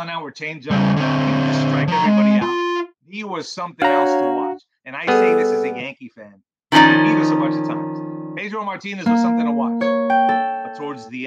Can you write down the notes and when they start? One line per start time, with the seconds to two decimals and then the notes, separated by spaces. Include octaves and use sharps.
0.71 C#3 G3
0.96 D3 C4
1.88 F3 A#5
2.05 G#3
2.42 F4
3.82 D4 F#4 C#5 F5 A#5
5.07 G3 B3 G#4 A4
6.72 D#3 F3 C#4 D#4 D5
9.06 A#3
9.81 C#5
10.10 G5
10.29 A4